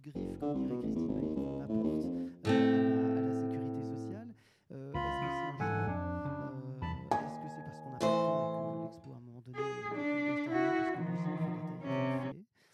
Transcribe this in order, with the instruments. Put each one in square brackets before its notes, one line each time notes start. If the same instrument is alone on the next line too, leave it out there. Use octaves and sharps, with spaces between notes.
[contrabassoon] F#1
D3
C2
B2
A1
E2
G#1
D#2
C#2
A2
D#2
F2
[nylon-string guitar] A2 A3 C4
[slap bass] C#2 [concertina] F4 B5
[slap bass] C#3
[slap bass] G#2 E3 G3 [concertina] A4 F#5 G#5
[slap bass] F2 [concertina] D4
[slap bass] C#3
[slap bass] E2 [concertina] A5 B5
[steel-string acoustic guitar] D#2 [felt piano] G#5
[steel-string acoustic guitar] A2 E3 C5
[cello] G#4
D4
E4 F#4
D#3 F3
C3 C#4